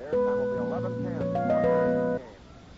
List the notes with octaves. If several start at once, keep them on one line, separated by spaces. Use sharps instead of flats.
G#3 B3 B4
A#2
F3 A#3 C#4
A#2
F3 A#3 C#4
F3 C#5
F5
G#3 B3
D#5
F3 B4
G#3 B3